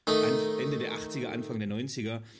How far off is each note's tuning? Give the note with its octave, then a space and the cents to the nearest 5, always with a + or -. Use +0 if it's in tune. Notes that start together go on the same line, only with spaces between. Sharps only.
D#3 +0 A3 +0 D#4 +0